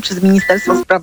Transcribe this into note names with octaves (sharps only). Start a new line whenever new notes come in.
A6 B6
B3 F4 F#4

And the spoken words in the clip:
przez Ministerstwo Spraw